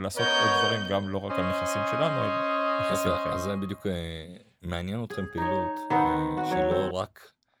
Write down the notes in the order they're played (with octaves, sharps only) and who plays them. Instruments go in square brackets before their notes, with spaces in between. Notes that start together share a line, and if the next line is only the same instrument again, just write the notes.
[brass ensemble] B3 A#4 C#5 [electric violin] D#5 G6
[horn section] C#4 C5 C#5 D#5
[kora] G#4
D#4 C#5
D#3 B3 C4 F#5
F#4
F#3 C#5
C4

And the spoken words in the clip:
לעשות עוד דברים, גם לא רק על נכסים שלנו, אלא. אז זה בדיוק אה, מעניין אתכם פעילות אה, שהיא לא רק